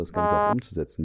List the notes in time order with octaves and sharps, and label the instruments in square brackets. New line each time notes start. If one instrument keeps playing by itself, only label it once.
[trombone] G#3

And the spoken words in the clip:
das Ganze auch umzusetzen.